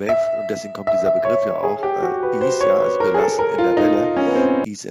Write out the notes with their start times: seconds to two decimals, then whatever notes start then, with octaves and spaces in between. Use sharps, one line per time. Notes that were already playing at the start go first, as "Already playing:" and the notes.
0.09 E5
0.87 E5
1.06 E5
1.25 C#5
1.63 G#4
1.83 G4
2.02 F#4
2.23 B4
2.41 C5
2.61 C#5
2.81 B4
3.00 A#4
3.14 G#4
3.19 A4
3.39 A#4
3.58 F4
3.77 D#4
4.17 C#4
4.26 B3
4.35 C4